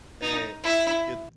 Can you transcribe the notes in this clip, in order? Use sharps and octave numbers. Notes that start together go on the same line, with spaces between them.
D#4
E4